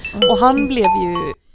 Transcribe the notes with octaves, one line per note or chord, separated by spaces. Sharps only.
E7
B4
D#7
A5
C#6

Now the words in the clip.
Åh, Och han blev ju